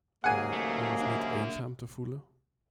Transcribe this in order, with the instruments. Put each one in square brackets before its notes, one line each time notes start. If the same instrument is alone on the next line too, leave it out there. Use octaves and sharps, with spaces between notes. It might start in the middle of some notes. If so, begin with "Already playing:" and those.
[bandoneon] D#2 G#2 G#4 [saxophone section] C#3 F#3 A#3 [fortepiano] F#5 G#5
[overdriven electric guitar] A3
D4 E5